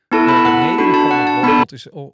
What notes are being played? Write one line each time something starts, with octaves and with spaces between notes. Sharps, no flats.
B3 E4 A4 A5
B5
F#5
A5
D4 F#4 A4 B5
A5
F#5
A5
B3 D4 A4 B5